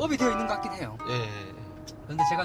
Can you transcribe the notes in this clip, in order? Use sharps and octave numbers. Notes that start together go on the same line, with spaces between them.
E4 F#4 G4 D5
D#4
G#5 B5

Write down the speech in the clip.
업이 되어 있는 것 같긴 해요. 예. 근데 제가